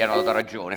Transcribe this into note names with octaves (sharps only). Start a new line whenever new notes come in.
F#4 A4 C#5 F5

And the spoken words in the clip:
hanno dato ragione,